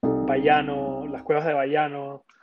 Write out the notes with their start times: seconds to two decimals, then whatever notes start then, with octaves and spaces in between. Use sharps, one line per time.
0.03 C2 D#4 A4